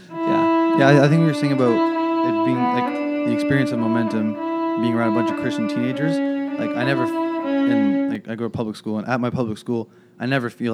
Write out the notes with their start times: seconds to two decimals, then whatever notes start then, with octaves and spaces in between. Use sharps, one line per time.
0.13 E4
1.03 D4
1.65 E4
1.95 E4
2.56 B3
2.86 D4
3.77 E4
4.08 D4
4.38 E4
4.99 E4
5.29 D4
5.91 C#4
6.51 D4
6.82 E4
7.42 C#4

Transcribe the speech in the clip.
yeah, Yeah, I, I think we were saying about it being like the experience of momentum, being around a bunch of Christian teenagers. Like I never, in like I go to public school, and at my public school, I never feel